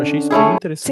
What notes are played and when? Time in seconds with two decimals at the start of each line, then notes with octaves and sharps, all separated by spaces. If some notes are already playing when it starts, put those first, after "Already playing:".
Already playing: D3 C#4
0.31 A3 C#4 E4 G#4